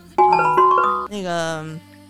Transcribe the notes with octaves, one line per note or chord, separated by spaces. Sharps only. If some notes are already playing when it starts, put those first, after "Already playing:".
F#4 G#5
A5
B4
B5
F#4 C6
C#6
B4
D#6